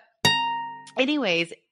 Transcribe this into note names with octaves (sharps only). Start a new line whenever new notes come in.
A#5